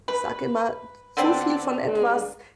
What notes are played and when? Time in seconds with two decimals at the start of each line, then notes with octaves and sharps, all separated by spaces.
0.08 B4
1.17 D3 B3 C4 D4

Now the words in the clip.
Ich sage immer, zu viel von etwas mm.